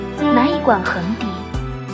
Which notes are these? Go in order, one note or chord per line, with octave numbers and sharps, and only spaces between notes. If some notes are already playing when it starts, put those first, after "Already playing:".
D4